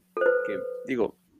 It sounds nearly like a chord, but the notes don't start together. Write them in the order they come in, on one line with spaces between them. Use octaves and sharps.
A4 C5 B4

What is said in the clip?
que, digo,